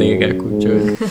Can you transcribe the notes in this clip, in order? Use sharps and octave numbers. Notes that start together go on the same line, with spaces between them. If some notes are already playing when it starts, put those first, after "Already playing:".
Already playing: F#2
G#2